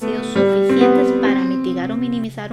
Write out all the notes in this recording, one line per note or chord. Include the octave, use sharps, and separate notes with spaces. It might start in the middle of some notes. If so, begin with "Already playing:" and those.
Already playing: A3 B3
G3
C4
B3
C4